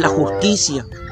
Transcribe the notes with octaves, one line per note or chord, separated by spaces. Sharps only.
G2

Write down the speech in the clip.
la justicia